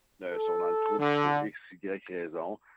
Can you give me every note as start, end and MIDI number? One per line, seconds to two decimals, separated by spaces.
0.33 0.98 69
0.98 1.39 50